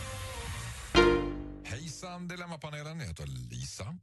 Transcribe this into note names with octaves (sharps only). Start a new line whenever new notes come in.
G1 F4 A#4